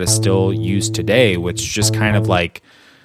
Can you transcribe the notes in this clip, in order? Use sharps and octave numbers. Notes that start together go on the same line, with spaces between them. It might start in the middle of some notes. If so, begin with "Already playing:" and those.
A2
A2
A2